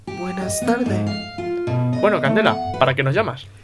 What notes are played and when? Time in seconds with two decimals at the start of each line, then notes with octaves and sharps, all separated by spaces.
0.07 G4
0.42 D#5
0.62 B3
0.86 G#2
1.07 F5
1.38 F4
1.67 B2
1.93 D#5
2.25 A3
2.45 F#5
2.74 B4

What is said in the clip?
Buenas tardes. Bueno, Candela, ¿para qué nos llamas?